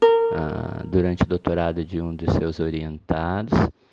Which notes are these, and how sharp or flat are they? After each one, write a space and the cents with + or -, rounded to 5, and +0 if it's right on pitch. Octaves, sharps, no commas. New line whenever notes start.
A#4 -25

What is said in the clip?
uh, durante o doutorado de um dos seus orientados.